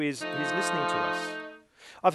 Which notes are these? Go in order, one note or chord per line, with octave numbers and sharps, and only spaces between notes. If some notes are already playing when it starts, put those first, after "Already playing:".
F3 A3 D#4